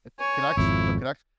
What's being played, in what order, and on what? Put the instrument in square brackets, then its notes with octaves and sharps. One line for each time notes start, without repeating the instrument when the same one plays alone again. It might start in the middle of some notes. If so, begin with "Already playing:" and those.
[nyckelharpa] C#5 [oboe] G#5
[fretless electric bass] G#1 F2 [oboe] E4